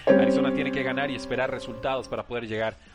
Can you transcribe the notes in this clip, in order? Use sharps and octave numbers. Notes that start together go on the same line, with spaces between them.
G3 C4 C#4 C5 C#5